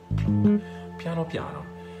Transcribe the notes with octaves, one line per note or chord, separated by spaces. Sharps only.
G#1
G#2
G#3